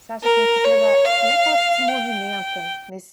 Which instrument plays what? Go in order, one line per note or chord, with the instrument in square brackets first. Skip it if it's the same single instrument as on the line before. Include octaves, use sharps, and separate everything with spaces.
[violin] A#4
C#5
F5
G5